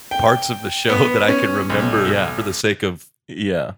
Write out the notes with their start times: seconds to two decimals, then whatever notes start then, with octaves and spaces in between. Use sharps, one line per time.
0.11 G5
0.89 B3
1.28 C#4
1.70 B1